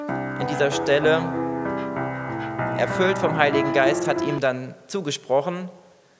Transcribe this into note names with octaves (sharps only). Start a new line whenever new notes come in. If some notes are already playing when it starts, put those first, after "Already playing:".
Already playing: D4
C2
B3
E2
C3
E3
G3
C2
A2
B1
G3
A1
E4
F3
E4